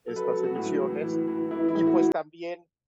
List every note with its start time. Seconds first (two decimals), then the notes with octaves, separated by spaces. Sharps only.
0.08 F#3 A4
0.16 B4
0.25 A4
0.32 F#3
0.43 F#4
0.55 A2
0.79 E3
1.03 E3
1.27 E3
1.51 E3 E4
1.69 E4
1.75 A2
1.87 F#4